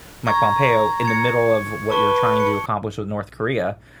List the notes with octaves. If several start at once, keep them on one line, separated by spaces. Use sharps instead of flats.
A#5 C#6 G#6
G#6 C#7
B4 A5 C#6 G7
C#7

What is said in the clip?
Mike Pompeo, in the middle of what you're trying to accomplish with North Korea.